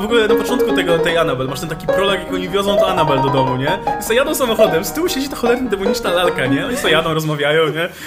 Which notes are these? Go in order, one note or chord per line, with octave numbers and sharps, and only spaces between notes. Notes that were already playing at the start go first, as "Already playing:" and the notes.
C#4
C#4 A#4
A#4
C#4 G#4
A#4
C#4 G#4
F#4
E3 G#4
A#4
A#3 B4
E3
F#3
F#3
D#3 C#5
D#3
C#4
D#3
D#3 D#5
E5
D#3 F#5
A#5
D#4 A#5
A#5
D#3 B5
A#5
D#3 B5
A#3 A#5
D#3 G#5
A#3
A#3
D#3
E5
D#4 F#5
D#3
D#3
D#3
D#3 F#5
F#3
A#3 B4
D#3 G#4
F#3 A#4
C#4
F#3
F#3 F#4